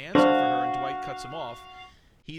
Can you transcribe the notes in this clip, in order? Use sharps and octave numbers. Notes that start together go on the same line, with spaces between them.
D4 F#4 A4 C5 F5